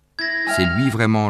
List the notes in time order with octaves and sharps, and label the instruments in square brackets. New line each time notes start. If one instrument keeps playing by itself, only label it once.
[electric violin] E4 [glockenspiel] G#6 A#6
[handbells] E5 G5 G#5 [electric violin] F6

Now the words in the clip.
C'est lui vraiment